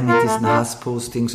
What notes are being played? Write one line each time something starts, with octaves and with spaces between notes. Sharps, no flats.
F4 A#4
A3
D4 F4 A4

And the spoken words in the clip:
mit diesen Hasspostings